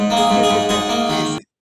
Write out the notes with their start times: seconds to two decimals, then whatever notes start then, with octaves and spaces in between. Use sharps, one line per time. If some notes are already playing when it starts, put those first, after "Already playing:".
Already playing: G#2
0.10 A#3
0.17 G#4
0.30 G#2
0.43 G#4
0.50 G#2
0.69 G#2 G#4
0.89 A#3
1.09 D#3